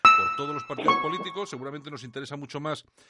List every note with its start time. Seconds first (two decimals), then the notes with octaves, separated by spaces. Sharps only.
0.05 E6
0.88 C#6